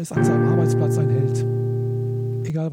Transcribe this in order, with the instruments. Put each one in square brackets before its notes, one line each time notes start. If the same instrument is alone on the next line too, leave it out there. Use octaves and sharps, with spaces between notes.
[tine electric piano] A#2 D3 G4 G6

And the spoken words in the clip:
ist an seinem Arbeitsplatz ein Held. Egal